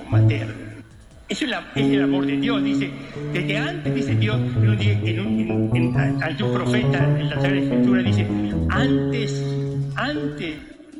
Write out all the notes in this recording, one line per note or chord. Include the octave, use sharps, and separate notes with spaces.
A2
C#3
D3
C#3
A2
B2
A2
G#2
A2
A2
A2
B2
C#3
B2
B2
C#3
D3
C#3
B2
G#2
G#2
E2
C#3
D3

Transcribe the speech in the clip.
materno. Eso es, el amor de Dios, dice, desde antes, dice Dios, en un, en ante un profeta en la Sagrada Escritura, dice, antes, antes